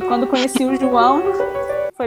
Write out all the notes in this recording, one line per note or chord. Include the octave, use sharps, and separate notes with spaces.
F#4
G4
F#4
C#5
G4
F#4
F#4
G4
B4
C#5
D5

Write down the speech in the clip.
quando conheci o João, foi